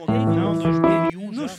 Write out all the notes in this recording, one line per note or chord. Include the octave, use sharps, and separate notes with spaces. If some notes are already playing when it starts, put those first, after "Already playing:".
A2
E3
E3
E3
E4